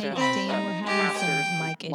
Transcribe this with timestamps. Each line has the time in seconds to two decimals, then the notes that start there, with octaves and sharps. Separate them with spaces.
0.15 C4 B5
0.49 D#4
0.86 G#3 G4
1.17 G5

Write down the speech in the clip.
Hey, Stan, um, we're having pastors, some mic issues.